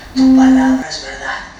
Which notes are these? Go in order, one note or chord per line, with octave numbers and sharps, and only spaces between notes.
C4